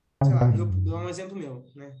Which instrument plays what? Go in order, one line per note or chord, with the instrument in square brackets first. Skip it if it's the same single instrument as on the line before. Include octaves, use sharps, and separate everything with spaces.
[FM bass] C#3
B2
B2
G#2
F#2
G#2